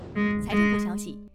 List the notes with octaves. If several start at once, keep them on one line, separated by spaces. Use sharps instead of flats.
G#3
G#3